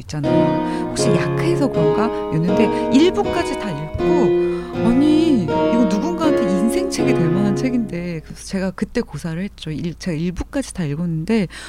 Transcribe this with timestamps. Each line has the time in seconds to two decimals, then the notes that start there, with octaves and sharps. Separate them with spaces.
0.24 A#2 F3 B3 D#4
0.98 C#3 F3 G#3
1.74 G#3 B3 D#4 G#4
2.48 B2 A#3 D#4 G#4 B4
3.23 G#3 D#4 F#4 B4
3.98 F3 B3 F4 B4
4.73 A#2 F3 B3
5.48 F#3 A#3 D#4 A#4
6.23 G#3 C#4 F4 G#4 C#5
6.98 C#3 G#3 B3 F4 G#4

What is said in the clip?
있잖아요. 혹시 약해서 그런가? 였는데 일부까지 다 읽고 아니 이거 누군가한테 인생 책이 될 만한 책인데 그래서 제가 그때 고사를 했죠. 일, 제가 일부까지 다 읽었는데